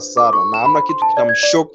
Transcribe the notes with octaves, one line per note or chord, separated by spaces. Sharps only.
D6
C#6
E7
B5
C6
A5
D5
G#6
D5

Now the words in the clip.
sana. Na amna kitu kinamshok